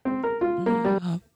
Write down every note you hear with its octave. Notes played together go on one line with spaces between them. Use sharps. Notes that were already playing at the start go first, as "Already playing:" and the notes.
C4
A#4
F4
A#3
G3